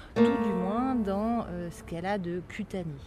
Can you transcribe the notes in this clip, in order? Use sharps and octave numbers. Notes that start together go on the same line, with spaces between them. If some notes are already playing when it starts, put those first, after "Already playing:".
A3 A#3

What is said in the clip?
tout du moins dans euh, ce qu'elle a de cutané.